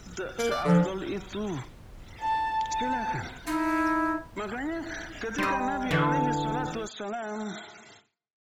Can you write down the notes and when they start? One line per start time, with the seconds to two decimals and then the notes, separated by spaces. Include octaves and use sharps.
0.39 A#3
0.52 D5
0.65 D3 F3
2.21 A5
2.64 A5
3.47 D#4 E4
5.38 G3 C5 D#5
5.91 D3 E3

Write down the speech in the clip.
seafdol itu. Silakan. Makanya ketika Nabi alaihi salatu wassalam